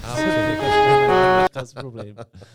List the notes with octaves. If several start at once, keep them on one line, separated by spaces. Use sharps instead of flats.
D#4
G#4
F#3